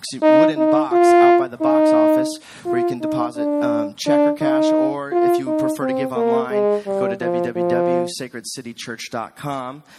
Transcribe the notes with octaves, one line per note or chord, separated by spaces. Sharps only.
D#4
D#4
F4
D#4
F4
D#4
D4
D4
D#4
F4
D#4
C4
A#3
G#3
G3
F3
F3